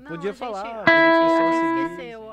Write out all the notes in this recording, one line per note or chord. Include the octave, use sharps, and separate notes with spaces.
E4